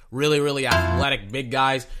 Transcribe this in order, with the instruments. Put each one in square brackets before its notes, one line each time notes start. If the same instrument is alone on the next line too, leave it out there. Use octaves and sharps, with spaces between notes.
[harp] F2 [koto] E4 C5 F5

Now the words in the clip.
Really, really athletic, big guys.